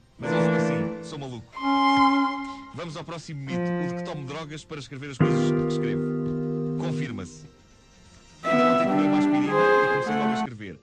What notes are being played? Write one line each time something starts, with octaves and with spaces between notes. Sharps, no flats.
A#2 E3 A3 D4
C#4 C6
F3
D#3 B3 F4 G4 A#4
B3 E5
G3 D4
G#4 C5
A3 F#5